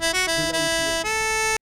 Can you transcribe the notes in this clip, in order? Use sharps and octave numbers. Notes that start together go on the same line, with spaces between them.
E4
F#4
E4
E4
A4